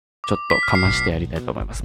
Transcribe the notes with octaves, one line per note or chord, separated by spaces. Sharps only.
D6
B6
F6
C7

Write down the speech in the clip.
ちょっとかましてやりたいと思います。